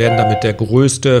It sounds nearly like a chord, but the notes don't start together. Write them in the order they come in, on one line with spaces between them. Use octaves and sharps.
C5 F5 F#5